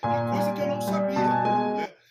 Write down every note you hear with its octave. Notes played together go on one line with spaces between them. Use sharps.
A#2 G#5
G3
A#2
G3
B2 A5
G#5
G#3 G#5